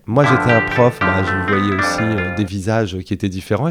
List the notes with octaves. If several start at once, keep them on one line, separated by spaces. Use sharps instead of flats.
G2 D3 F3 E4
G4
G4
A4
G2 D3 F3 G4
A3
C4
B3
E4
F2 E3 G3 D4
F4
F4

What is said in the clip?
Moi, j'étais un prof, bah, je voyais aussi euh, des visages qui étaient différents.